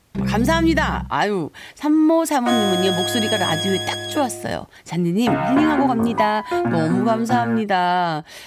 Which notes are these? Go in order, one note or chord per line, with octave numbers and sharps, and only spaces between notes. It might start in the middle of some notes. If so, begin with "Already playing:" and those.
C2 F3
G#2 F4 D#5 F#5 G#6
C#2
D#2
C3
A1
B5
F4
A#2
B2
A#2